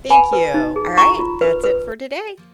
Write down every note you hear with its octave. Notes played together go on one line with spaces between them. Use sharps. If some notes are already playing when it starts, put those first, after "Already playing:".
B4 G#5 B5
B4
D#4
G#4
F4 A#5 C#6
F4
B4
B4